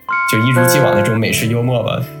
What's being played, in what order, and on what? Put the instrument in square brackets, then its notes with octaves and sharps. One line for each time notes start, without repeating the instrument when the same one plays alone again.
[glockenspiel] C6 F6 C#7
[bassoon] F3 [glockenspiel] F#6 G#6